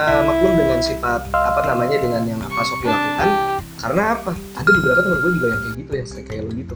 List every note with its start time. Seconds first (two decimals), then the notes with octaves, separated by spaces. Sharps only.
0.07 E4
1.34 D#5 F5 C6 E6 F6
2.51 C#6
2.85 D4 A5
3.20 G4
4.67 F6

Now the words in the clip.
maklum dengan sifat apa namanya dengan yang apa Sofi lakukan karena apa? Ada beberapa teman gue juga yang kayak gitu yang kayak lo gitu.